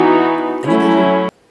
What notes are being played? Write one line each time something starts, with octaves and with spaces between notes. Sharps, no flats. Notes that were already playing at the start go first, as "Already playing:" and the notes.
Already playing: E3 B3 D#4 F#4
F#3 A3 C#4 E4